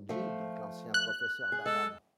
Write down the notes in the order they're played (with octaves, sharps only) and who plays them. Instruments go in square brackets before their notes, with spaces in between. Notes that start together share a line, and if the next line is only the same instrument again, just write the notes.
[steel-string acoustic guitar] F3 A3
[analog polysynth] F#6
[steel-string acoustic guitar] G#4
[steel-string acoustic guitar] G#3 [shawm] A4